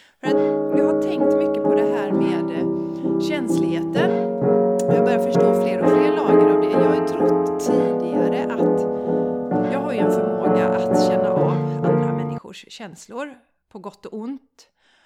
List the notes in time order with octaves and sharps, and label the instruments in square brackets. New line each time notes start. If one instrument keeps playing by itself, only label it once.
[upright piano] D#3 G#3 C#4
D#3 G#3 C#4
D#3 G#3 C#4
D#3 G#3 C#4
C3 E3 G3
C3 E3 G3
C3 E3 G3
C3 E3 G3
C#3 F#3 A#3
C#3 F#3 A#3
C#3 F#3 A#3
C#3 F#3 A#3
F3 A3 C4 D#4 G#4
F3 A3 C4 D#4 G#4
F3 A3 C4 D#4 G#4
F3 A3 C4 D#4 G#4
F3 G#3 B3 D4
F3 G#3 B3 D4
F3 G#3 B3 D4
F3 G#3 B3 D4
A#2 F#3 A3 D4 F#4
A#2 F#3 A3 D4 F#4
A#2 F#3 A3 D4 F#4
A#2 F#3 A3 D4 F#4
D3 F3 A#3
D3 F3 A#3